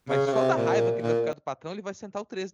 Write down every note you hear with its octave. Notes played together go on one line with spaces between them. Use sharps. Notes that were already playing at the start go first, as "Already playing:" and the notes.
C#3
C#3
C3
A#2
A#2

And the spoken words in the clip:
Mas só da raiva que ele vai ficar do patrão, ele vai sentar o 13